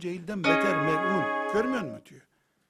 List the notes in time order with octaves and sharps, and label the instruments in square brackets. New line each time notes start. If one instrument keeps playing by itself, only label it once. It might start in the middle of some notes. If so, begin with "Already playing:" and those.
[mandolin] C#4 D#4 [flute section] G#4 C#6